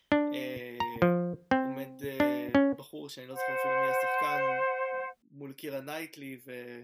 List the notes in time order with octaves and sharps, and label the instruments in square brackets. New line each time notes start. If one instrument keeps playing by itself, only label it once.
[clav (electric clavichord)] D4
A#5
F3
C4
D4
C#4
[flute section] C5 F#5